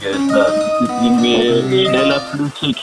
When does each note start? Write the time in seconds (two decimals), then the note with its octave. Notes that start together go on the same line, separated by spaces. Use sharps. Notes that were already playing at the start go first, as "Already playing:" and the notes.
0.13 C#4
0.30 D#5
0.47 D#4
0.61 D#6
0.89 B3
1.18 D4
1.48 C3
1.85 D#5
1.97 F4
2.11 D5